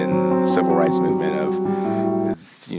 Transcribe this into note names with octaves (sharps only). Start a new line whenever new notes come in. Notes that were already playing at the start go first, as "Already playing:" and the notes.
Already playing: F#3 C4 C5
F#3
C4
C4
F#4
F#3
G3
F#4
F#4
G3
A2
F#4